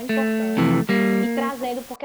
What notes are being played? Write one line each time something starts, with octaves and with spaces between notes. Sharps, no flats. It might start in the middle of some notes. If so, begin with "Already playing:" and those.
A3
F2 C3 E3
G3 A#3